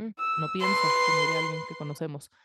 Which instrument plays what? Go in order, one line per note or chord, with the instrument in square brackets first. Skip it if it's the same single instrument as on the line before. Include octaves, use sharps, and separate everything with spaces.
[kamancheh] E6
[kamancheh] B4 [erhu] C6